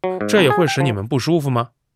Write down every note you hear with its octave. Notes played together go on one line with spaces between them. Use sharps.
F#3
G#2
C2
G#4
G5
F3